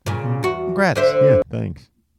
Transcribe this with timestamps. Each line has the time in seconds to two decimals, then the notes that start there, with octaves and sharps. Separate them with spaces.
0.06 A#2 C#3
0.43 E2 F#4
0.95 D3 C5 E5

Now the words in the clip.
Mm-hmm. Congrats. Yeah, thanks.